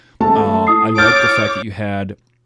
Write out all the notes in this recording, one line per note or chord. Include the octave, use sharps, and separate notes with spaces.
A3 A5
E4 D#6 C7
C#5 D6 F6 G6 A6